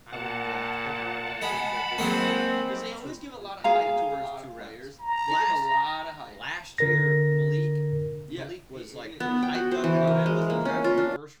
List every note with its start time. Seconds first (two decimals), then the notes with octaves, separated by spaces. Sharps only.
0.13 A#2 F#5 A5
1.42 G#3 B5
1.98 F#3 G#3 A#3 C4
3.64 G#4 F5 A#5
5.00 A#5
6.78 D3 A#4 A#6
9.20 B3
9.43 G5
9.55 F#4
9.72 C5
9.84 E3
10.07 A#4
10.26 G#3
10.50 A#3
10.65 C#4
10.84 F4
10.98 D4